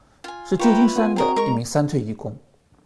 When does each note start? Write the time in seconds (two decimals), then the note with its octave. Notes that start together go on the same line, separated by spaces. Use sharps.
0.24 F4 G#5
0.59 E4 F4 B4 C#5 G5 A#5
0.96 B3 F4 G#5
1.16 C4 F#4 G#4 A#4 D#5 A#5
1.36 G#3 A#4 C#6